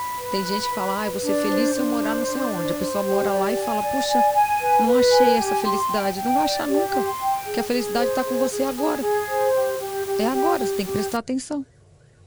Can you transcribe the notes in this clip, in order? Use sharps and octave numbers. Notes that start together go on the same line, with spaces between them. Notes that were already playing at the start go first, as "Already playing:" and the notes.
Already playing: B5
B4
B5
B4
B4
D4
C5
D4
C5
D4
C5
C5
G4
D5
G#5
D5
G#5
G#5
B4
B4
G#5
G4
C6
G5
G5
D5
G4
C6
G5
G#4
G#4
C5
G#4
G#4
G#4
G#4
C5
G4
G4
G4
G4
G4
G4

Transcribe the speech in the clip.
Tem gente que fala, ah, eu vou ser feliz se eu morar não sei aonde. A pessoa mora lá e fala, puxa, não achei essa felicidade. Não vai achar nunca. Que a felicidade está com você agora. É agora, você tem que prestar atenção.